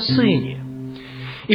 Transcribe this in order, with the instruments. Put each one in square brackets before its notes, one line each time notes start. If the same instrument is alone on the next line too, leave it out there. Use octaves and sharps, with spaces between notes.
[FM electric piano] C3